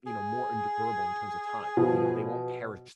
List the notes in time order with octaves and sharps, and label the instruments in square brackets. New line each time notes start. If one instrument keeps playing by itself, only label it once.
[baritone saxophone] G#4
[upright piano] B2 F3